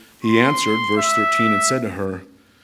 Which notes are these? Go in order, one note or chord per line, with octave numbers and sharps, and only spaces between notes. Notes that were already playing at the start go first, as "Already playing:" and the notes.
C6
E5